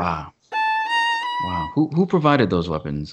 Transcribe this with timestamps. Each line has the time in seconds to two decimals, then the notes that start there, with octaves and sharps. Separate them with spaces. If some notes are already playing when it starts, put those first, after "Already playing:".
0.53 A5
0.89 A#5
1.25 B5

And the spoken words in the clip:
Wow. Wow. Who who provided those weapons?